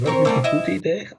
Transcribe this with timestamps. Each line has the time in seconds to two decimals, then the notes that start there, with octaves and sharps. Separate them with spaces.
0.06 C4 A#4 C#5
0.25 G3 A3 A#3
0.44 E4 D#5 E5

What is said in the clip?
War das nicht eine gute Idee?